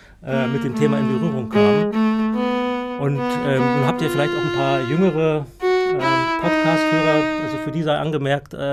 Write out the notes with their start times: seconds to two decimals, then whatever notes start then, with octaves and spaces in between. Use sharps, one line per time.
0.30 A#3
0.71 A3
1.53 G#3
1.93 A3
2.35 B3
3.17 B3
3.57 B3
3.97 F4
5.61 F#4
6.01 E4
6.42 D#4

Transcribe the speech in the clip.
äh, mit dem Thema in Berührung kam. Und ähm, nun habt ihr vielleicht auch ein paar jüngere ähm, Podcast-Hörer, also für die sei angemerkt, äh,